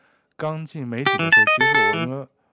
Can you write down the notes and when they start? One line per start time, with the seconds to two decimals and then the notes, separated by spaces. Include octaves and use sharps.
1.06 G4
1.19 E3
1.32 A5
1.47 D#5
1.61 A4
1.75 A4
1.93 E3